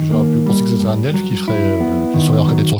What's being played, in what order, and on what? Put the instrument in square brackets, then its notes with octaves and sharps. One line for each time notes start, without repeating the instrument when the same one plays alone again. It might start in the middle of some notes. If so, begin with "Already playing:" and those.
Already playing: [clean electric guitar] D#3
A#3
G3
G2
F#3
E4
B3
D#3
F#3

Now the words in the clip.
J'aurais pu penser que ce serait un elfe qui ferait, euh, qui saurait reconnaître son